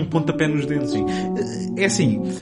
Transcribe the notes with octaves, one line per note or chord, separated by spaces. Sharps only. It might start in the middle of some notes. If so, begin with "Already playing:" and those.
D4
D4
A3
F#4
D4
F#4
F#3
F#3
A#2
F#3
A#2
A#2
C4
F#3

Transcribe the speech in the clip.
um pontapé nos dentes. Sim. É assim,